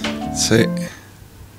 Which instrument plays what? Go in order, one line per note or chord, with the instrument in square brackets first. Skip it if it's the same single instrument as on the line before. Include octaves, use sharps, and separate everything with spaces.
[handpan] A3 D4 D5
[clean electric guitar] D#2 C4 F#5
[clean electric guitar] F3 [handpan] C5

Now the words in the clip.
Sí.